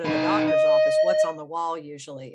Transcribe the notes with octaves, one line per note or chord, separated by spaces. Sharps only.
D#4 B4
D#5